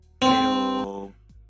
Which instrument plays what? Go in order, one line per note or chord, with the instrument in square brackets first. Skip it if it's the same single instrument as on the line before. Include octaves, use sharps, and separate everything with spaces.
[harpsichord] C4